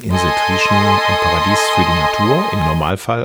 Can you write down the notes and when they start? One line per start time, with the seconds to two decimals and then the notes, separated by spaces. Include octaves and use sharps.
0.13 A4 D#5 G#5 C6 D#6